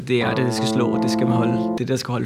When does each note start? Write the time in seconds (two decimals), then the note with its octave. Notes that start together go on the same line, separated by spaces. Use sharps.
0.21 A2
0.58 A2
0.93 F3
1.31 F3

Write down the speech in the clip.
Det er det, der skal slå, og det skal man holde, det der skal holde